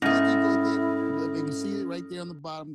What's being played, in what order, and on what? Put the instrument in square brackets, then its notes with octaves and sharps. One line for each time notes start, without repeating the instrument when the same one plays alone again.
[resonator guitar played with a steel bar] G#2 A3 [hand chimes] C#4 [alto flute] E4 [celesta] D#6 F6 A#6